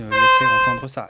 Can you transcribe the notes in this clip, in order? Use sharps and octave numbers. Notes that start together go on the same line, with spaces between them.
C5
C5